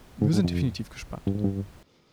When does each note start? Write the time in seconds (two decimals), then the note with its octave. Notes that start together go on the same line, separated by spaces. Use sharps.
0.22 G#2
0.33 G#2
0.44 F2
1.27 G2
1.36 G#2
1.44 G2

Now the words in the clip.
Wir sind definitiv gespannt.